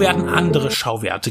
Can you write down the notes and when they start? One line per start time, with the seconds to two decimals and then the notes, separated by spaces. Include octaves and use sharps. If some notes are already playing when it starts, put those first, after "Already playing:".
Already playing: F2 C#3 F3 G#3
0.12 F3
0.31 G#3
0.50 A3